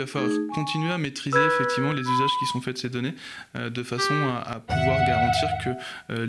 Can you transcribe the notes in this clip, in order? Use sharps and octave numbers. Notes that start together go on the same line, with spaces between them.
A3 D#4 G#4
G#5 C#6
B4 E6 G#6
B5
G4
E2 G#2 D#3 E5 F#5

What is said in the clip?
va falloir continuer à maîtriser effectivement les usages qui sont faits de ces données de façon à, pouvoir garantir que